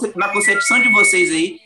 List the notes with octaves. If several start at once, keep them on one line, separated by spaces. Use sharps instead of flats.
D#7
C#7
B6
F6
C#7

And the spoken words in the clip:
na, concepção de vocês aí?